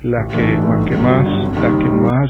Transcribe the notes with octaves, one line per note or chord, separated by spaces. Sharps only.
A1
G#2 E3 A3 D4
A1
G#2 E3 A3 D4
G1
G2 D3 F#3
G1
G2 D3 F#3
F1
D#2 D#3 G3
F1
D#3 G3